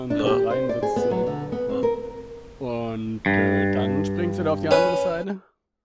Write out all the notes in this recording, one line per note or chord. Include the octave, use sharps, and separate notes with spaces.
D4
G4
C5
D5
G#4
B3
F#3
D3
B3
C4
A#4
G2
C#4 B4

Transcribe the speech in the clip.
Und Ja. kommen rein sozusagen, ja. äh, ja, Und äh, dann springt sie da auf die andere Seite,